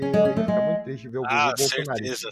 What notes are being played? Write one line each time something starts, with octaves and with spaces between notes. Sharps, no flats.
C#4
G#3
C#4
A3
G#3